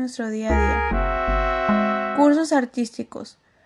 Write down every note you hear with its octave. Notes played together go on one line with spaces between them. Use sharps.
C#2 G#4 A#4 G#5
F#1 C4 F#4 E5
G1
G#3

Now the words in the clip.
nuestro día a día. Cursos artísticos.